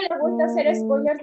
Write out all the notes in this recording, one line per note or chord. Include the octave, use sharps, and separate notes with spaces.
A#3
A3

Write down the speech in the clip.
le gusta hacer spoilers